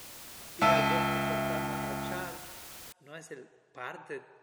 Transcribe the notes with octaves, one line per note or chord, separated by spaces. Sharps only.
C#2 E5 A5 E6 D#7